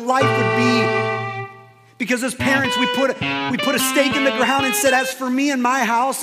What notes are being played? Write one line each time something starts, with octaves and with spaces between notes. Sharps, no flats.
A#2 A3 G4 D6 F#6
B2
B4
C#3
D5
C4
A3
A#5
G#4
C5